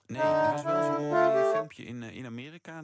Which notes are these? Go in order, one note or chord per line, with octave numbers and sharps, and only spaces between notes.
D3 D#4
D3 E4
A3 F4
G4
C#5